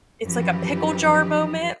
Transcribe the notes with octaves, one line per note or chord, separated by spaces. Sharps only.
F#2 E3 F3 G4 B4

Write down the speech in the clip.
it's like a pickle jar moment.